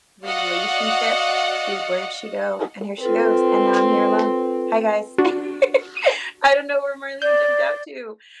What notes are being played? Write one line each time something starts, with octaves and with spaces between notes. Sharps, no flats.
F#4 D5 D#5 F5 F#5
C4 F4 A4 B4
D4 F#4
D5 G6